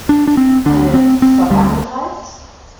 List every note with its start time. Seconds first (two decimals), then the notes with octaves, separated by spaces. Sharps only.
0.09 D4
0.27 D4
0.37 C4
0.66 D2 D3 D4
0.94 C4
1.22 C4
1.50 D2 D3 G3